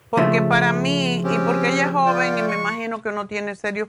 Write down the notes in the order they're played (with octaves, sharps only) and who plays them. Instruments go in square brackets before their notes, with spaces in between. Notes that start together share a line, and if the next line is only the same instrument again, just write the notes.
[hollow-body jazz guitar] C#3 F3 A3
[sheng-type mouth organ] C4 C#4 G4
F4 D5 G5
C#6